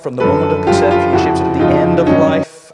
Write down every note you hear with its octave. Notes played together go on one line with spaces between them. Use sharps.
F#2 D3 F3 A4 B4
F#2 D3 F3 F4 G4
F4 G4
F2 C#3 F3 E4 F#4
F2 C#3 F3 D#4 F4
G2 D#3 F#3 C#4 D#4